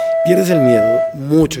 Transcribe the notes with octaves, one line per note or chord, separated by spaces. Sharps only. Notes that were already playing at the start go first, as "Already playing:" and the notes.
Already playing: E5
E5